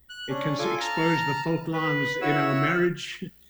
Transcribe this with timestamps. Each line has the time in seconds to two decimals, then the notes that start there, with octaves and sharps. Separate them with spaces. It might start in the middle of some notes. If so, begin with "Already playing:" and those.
0.10 F#6
0.29 C#4 D4
0.59 F4 A4 G#5 D6
0.80 A5 A#5 F6
1.73 B4
2.22 E4 F#4 C#5 F#5 E6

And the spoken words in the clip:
It can expose the fault lines in our marriage.